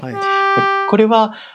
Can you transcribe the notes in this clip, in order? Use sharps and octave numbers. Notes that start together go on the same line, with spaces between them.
G4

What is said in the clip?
はい、でこれは